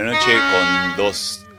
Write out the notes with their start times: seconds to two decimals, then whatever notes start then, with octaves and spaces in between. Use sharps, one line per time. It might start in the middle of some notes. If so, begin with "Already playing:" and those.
0.12 D#4
0.23 F#4
0.34 C#4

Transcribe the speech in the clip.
la Noche con dos